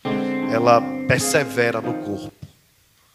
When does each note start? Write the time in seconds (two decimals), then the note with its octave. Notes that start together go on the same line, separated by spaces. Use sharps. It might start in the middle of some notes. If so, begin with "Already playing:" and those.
0.05 D3 G#3 B3 C4
0.42 G2
1.21 G#4 F5
1.84 D#3 F3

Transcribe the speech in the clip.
ela persevera no corpo.